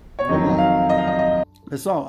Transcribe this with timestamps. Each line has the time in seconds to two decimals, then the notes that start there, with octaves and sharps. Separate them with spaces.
0.19 C#5
0.29 F2 D#3 F#3 D#5
0.58 F5
0.89 D#5
0.98 F5
1.07 D#5
1.19 D#5